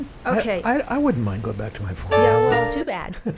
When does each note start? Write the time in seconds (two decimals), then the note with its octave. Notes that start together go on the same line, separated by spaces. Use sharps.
2.11 A4 C#5 D5 G#5
2.50 D4 A#4 F5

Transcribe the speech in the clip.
okay. I, I, wouldn't mind going back to my form. yeah. Well, too bad.